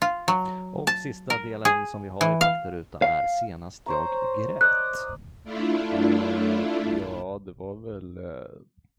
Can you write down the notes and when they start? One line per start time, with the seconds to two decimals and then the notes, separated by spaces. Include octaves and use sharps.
0.02 F4
0.28 F#3
0.87 A5
1.30 A#4
1.65 G#4
2.21 E3
2.41 F5
3.02 F5
3.86 C5 C#5 A#5
4.61 D5 D#5 D#6 F#6
5.44 A3 D4 E4 F4